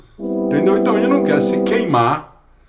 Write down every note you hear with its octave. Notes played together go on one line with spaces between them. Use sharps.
G3 B3 C4 E4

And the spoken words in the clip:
Entendeu? Então ele não quer se queimar